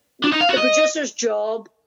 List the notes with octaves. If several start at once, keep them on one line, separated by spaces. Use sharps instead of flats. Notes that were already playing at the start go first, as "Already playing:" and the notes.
D4
D#4
F5
F#4
D#5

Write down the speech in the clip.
the producer's job